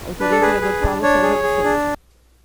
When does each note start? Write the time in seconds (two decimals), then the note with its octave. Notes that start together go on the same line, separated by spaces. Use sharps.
0.20 D4 B4
0.32 A4
0.41 G#4 B4
0.62 G#4
0.81 D4
1.02 D4 C#5
1.23 G#4
1.43 G#4
1.64 D4